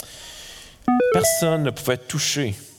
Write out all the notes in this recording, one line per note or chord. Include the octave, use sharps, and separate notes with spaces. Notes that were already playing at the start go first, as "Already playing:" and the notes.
B3
B4
A4
E5